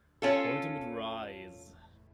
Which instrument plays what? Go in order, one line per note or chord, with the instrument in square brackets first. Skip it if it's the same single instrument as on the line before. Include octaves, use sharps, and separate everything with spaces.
[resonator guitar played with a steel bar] C#4 F4 A4